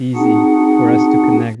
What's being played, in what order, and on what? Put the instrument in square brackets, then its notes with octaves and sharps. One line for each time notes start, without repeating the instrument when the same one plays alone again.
[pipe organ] C4 D4 D#4 F#4 G#4 F#5